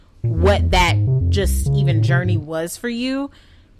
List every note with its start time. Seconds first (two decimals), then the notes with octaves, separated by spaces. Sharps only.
0.24 A#2
0.37 E2
0.58 E2
0.72 F#1
0.88 G#2
1.07 C3
1.21 F2
1.43 C2
1.66 C#3
1.91 A2
2.08 C3
2.25 G#2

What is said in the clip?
what mm-hmm. that just even journey was for you.